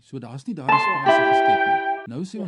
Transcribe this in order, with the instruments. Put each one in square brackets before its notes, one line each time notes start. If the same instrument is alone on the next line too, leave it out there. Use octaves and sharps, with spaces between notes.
[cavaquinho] A5 C6
[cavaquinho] E4 G4 [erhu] G5